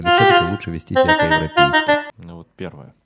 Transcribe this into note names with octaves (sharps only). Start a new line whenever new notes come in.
F4
G4
F4
C4
D#4
D4
D#4
F4
D#4
D4